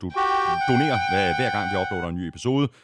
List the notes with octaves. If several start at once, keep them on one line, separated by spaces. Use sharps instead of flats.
F#4 G4 G5
F#5